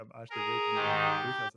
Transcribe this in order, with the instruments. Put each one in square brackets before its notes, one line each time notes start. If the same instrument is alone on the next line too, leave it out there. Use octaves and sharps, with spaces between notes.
[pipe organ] G#4 A#4
G#2 D#3 G4